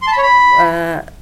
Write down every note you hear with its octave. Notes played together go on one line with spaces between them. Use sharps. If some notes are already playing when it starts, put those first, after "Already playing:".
C6
A5
B5
C#5
B5